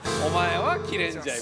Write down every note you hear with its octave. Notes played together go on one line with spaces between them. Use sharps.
F#2 C#3 E3 A3 C4 E4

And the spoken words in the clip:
お前はキレンジャーみたいな。